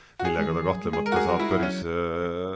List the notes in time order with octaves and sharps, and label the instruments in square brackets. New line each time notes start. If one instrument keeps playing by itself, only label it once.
[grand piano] F#4
G#4
[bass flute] G#3
E3
E3
F#3
G#3
A#3
[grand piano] G#4
[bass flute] G#3
[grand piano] A#4
F#4
G#4
[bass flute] G#3
[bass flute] F#3 [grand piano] F#4
[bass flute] G#3 [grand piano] E4
[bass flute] F#3 [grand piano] E4
[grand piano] C#4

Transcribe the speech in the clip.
millega ta kahtlemata saab päris äh,